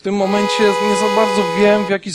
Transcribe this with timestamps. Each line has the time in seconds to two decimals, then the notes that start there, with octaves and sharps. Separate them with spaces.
0.23 G#4 B4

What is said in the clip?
tym momencie nie za bardzo wiem, w jaki